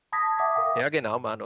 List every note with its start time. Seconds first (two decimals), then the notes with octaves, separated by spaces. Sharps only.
0.12 A5 B5 D#6 G#6 A#6 B6
0.39 E5 F#5 D6 D#6
0.55 A#4 E5 F5 G5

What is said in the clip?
Ja, genau, Manu.